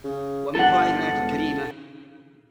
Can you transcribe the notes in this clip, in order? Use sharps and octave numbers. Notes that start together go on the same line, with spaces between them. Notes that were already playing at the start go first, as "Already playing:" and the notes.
C#3
G1 A4 F#5
E1